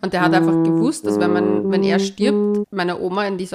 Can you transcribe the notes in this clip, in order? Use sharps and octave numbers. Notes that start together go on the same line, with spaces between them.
E3
G#2
G3
G#3